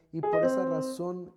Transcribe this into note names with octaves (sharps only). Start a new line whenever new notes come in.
G#4
D#5
C4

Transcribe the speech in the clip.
y por esa razón